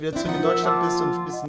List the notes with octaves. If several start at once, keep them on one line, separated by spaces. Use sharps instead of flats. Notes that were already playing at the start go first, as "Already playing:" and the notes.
C4 D4 E4
F3 A#3 D#4 F#5
A#4 E5
F4 A5 D6 E6
D#5 F#5